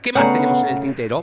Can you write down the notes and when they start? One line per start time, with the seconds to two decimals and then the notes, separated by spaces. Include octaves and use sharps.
0.15 C#3 A3 B3 C#5 F#5 G#5 A#5